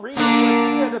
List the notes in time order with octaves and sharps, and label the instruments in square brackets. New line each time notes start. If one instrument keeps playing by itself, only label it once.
[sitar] D3 D4 [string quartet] A#3 A#4